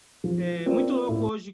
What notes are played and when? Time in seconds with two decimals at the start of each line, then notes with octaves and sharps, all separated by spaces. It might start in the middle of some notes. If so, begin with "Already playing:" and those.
0.24 F3
0.66 C4 F4 A#4 D5
1.09 A2